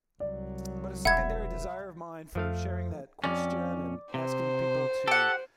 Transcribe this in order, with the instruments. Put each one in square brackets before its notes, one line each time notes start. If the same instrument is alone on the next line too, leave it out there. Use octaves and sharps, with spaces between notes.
[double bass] C2 F#3 [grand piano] D5
[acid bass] E1 [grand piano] E5 B5 [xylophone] F#5 G#6
[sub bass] F2 [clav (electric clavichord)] F3 A3 F5
[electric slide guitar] F2 C#4 [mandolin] D5
[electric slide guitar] C3 [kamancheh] C5
[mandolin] G4 F#5 [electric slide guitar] A4